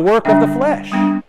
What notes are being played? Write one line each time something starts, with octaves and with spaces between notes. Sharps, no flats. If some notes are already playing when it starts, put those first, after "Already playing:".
D3 G3 D4 E5 G5
G3 B3 D4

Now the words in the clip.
work of the flesh